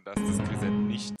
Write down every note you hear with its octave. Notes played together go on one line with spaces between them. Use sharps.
G#3
F#2
G#2
B2
G#3